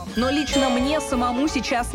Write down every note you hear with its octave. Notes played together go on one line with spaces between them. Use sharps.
F#5 G6 G#6
C#4 D#5 G5 C6 C#6
A4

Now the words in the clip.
но лично мне самому сейчас